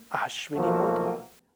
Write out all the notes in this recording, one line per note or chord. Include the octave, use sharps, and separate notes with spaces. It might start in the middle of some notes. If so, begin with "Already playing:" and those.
B1 F3 A3 A#3 F#4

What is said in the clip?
Ashwini Mudra.